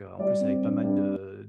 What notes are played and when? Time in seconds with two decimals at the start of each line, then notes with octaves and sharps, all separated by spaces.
0.19 G3 D5
0.40 C4
0.62 G2
0.83 G2